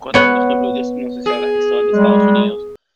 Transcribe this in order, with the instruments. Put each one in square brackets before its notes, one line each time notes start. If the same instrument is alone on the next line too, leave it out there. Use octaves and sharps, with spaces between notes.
[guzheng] B3 C#5 F#5
[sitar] G#4
[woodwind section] G3 G#3